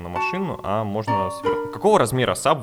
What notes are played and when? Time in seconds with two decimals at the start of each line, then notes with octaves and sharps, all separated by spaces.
0.15 F#4 A5
1.07 C#4 D5 A#5
1.43 D4 A#4 B5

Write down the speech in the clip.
на машину, а можно свер... Какого размера САП